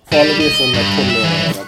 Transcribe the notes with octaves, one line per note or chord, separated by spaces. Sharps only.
G3
D#5
G2
E5
E3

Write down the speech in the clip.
For alle de som er tolv år og hører